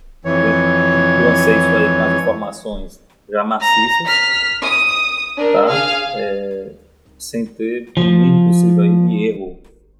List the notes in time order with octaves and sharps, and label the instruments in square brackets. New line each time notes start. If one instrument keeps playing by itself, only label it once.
[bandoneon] F2 E3 C#5
[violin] A#5
F6 B6
D#6
D4 A#4
G#4 F5
[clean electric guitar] F3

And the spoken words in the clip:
a gente lancei isso aí com as informações já maciças, tá? É, sem ter o mínimo possível aí de erro